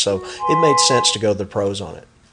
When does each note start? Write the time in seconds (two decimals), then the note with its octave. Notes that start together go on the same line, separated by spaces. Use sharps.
0.05 F#4
0.39 B4 E5 G#5 C6